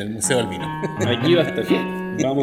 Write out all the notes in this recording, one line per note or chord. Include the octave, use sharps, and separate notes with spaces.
F#2
D#3
G#2
C3
A#2
C3
F#3
F#3